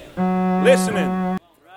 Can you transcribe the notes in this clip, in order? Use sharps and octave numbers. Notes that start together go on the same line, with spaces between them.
F#3
F#3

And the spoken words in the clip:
listening?